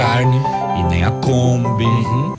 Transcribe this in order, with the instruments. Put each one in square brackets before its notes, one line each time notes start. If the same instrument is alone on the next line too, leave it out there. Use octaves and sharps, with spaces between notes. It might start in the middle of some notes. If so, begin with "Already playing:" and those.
[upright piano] C3 B5
C3 A5
G3 A5
G5
G3 F5
G5
C3
C3
F3
F3
G3 B5
C3 C6
E3 B5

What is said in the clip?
Carne. E nem a Kombi. Uhum.